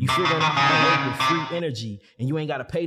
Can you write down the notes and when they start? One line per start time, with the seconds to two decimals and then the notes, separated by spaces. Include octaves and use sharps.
0.09 C3
0.25 C#3
0.41 D#3
0.57 C#3
0.69 D#3
0.83 C#3
1.20 C3